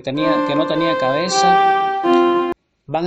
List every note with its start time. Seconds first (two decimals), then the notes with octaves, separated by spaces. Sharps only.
0.18 D4 C5
0.76 C5
1.30 G4
2.04 C4 F4